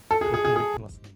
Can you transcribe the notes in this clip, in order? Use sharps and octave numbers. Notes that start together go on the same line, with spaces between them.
A4
G#4
G#4
G#4
G#4